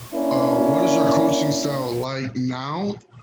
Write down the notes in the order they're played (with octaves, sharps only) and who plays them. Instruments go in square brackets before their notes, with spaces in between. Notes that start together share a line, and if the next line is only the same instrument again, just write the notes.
[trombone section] A#3 C#4 D4 E4 A#4